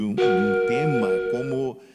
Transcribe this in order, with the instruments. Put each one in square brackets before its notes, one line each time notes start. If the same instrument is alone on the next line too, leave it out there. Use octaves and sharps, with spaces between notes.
[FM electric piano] F#4 F#5 [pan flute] A#4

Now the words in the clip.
um, de um tema como